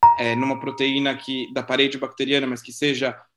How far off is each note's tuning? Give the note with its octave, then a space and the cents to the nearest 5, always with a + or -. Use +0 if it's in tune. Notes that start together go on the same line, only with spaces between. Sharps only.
A#5 +20